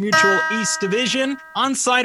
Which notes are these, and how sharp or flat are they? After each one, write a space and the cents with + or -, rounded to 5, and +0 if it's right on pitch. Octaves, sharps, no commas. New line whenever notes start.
D#4 +35